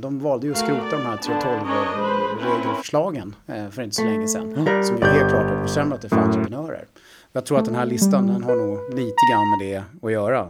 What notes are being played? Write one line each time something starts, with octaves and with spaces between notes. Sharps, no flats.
A3 F#4 A#4 F5
D5
D3 B3 D4 A5
C#4 D4 A#4 C#5 D#5
G#3 B4 C5
C4 C#4 E4 A#4 B4
A3
G3 A#4 D5
G1 G4 D5 G6
F#2 A2
A3
G3
B4
A#5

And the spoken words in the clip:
De valde ju att skrota de här 3.12-regelförslagen eh, för inte så länge sedan. Mm. Som ju helt klart hade försämrat det för entreprenörer. Jag tror att den här listan den har nog lite grann med det att göra